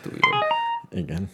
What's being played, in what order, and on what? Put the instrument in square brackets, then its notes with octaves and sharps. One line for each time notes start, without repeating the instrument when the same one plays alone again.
[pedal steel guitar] C6
G#4
D#5
A#5